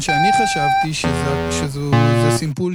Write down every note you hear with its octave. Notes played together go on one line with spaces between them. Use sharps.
G5
E2
A#2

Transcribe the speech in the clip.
שאני חשבתי, שזה, סימפול